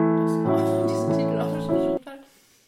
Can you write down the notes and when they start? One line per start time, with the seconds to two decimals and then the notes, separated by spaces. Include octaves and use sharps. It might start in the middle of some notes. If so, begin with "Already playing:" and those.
Already playing: E3 A3 E4
0.45 A2 F#3 C#4 E4
1.07 E3 A3 C#4 E4
1.69 F#3 C#4 E4